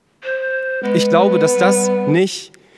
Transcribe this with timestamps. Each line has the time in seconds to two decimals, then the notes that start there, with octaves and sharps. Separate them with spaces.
0.23 C5
0.83 G#3 B3
1.55 G3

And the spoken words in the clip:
Ich glaube, dass das nicht